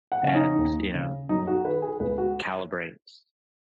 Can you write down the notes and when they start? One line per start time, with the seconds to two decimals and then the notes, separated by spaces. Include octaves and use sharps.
0.12 F#5
0.23 C#3 C#4
0.35 D#4
0.58 D#2
0.94 C#3
1.29 F#2 D#4
1.47 F#4
1.64 D#3 B4
1.82 G#4
2.00 C#2 B4
2.18 F#4